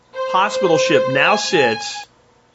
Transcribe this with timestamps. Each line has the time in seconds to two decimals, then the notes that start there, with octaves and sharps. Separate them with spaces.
0.14 C5
0.50 C5
1.24 G#5